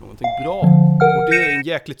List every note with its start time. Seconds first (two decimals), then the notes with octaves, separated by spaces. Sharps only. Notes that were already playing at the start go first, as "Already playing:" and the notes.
0.24 F5
0.62 D3 F3
1.00 A#4 F#5 F6
1.31 G6 A#6 C#7 D#7 E7